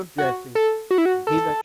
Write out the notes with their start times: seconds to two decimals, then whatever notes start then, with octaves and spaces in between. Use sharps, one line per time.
0.18 F#4
0.55 A4
0.91 F#4
0.98 E4
1.06 F#4
1.27 A4